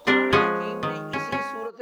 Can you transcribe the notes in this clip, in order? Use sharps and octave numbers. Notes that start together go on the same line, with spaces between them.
G3 C4 D4 A#4
F3 G#3 C#4 C#5 F#5 G#5
D#3
C#4
C#4